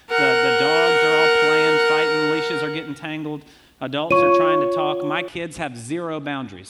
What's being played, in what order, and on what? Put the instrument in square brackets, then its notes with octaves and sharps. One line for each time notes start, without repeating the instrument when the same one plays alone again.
[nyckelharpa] A#4 F#5
[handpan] F4 C#5 [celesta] C#6 D#7